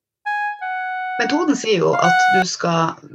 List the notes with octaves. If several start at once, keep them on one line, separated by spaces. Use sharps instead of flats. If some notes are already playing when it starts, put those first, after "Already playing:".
G#5
F#5
F5
F#5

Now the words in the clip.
Metoden sier jo at du skal